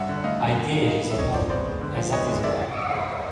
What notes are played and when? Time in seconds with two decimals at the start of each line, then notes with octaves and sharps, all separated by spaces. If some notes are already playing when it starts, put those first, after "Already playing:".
Already playing: G2 E5 F#5
0.09 D3
0.24 A3 D#5 F5
0.40 F#3
0.56 D#3
0.72 F#3
0.87 D#3 D#5 F5
1.03 B3
1.11 E5
1.18 C3 C#5 D#5
1.34 F3 C5 D5
1.50 B3 C5 D5
1.66 G#3
1.81 D3
1.97 F3
2.12 B3 C#5 D#5
2.28 G#3
2.44 D#3 D5 E5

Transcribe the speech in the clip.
aj tie Ježiš zobral, aj za tie zobral.